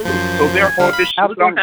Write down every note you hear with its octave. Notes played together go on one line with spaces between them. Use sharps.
F#2 F3 C5
G#5
D3 G3 F5
B5